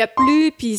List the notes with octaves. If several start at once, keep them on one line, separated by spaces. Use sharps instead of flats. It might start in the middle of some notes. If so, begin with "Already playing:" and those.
C6